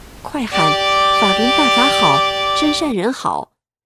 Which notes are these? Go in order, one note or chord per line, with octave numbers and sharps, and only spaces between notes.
G4 D5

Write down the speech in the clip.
快喊“法轮大法好，真善人好”，